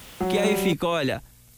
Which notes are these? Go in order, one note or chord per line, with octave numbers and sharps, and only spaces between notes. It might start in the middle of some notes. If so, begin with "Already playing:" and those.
F#3
G3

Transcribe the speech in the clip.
porque aí fica, olha,